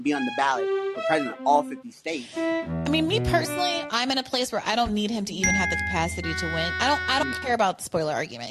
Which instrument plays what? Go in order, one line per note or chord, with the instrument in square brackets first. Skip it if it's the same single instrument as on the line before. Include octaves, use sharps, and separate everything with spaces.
[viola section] G#5
G4
E5
C4
[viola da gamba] E4
E2
B2
D4
[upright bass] G#3
[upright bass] E2 G2 [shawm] G#5 [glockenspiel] C7
[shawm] F#4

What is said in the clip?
be on the ballot for president of all 50 states, I mean, me personally, I'm in a place where I don't need him to even have the capacity to win. I don't. I don't hmm. care about the spoiler argument.